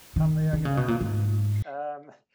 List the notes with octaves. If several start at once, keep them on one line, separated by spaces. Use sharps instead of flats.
D#3
D#3
C#3
B2
A#2
G#2